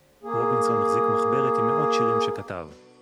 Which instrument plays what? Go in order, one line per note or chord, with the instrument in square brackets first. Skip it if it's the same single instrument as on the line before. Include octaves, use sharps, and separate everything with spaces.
[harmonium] A#3 G#4